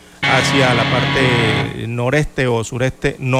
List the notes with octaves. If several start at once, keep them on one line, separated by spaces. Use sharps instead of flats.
F2 C#3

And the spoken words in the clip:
hacia la parte noreste o sureste,